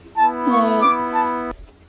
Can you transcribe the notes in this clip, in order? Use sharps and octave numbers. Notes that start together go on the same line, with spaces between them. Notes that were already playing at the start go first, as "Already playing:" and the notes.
B3 E4 A5
C#6
D6
A5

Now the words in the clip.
えー、